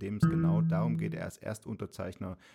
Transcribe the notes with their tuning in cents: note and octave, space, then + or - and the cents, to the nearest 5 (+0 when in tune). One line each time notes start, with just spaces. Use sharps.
E3 -10